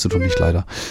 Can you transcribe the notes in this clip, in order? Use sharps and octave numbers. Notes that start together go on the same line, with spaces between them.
A4
C5
B4